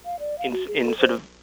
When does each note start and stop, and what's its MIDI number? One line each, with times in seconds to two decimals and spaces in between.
0.05 0.19 77
0.19 0.38 74
0.38 0.48 77
0.51 0.64 66
0.67 0.83 68
0.84 0.93 69
0.99 1.14 72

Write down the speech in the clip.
in, in sort of